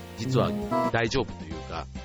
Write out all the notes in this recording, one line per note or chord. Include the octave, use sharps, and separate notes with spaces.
C3
G#3
B2 A#3 E4 E5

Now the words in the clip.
実は大丈夫というか、